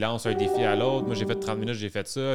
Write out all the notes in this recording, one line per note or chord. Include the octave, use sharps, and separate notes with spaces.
F#4
G4
F#4
D#4
G3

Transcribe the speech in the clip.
lancent un défi à l'autre. Moi, j'ai fait 30 minutes, j'ai fait ça.